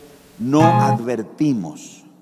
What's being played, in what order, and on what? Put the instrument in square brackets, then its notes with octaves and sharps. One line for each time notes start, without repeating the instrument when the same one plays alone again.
[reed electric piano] B2 [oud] F3 G#3 C5 [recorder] G#5